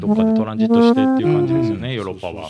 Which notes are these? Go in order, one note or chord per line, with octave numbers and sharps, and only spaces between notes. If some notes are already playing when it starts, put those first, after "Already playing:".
G#3
A3
A3
A#3
C4
F4
E4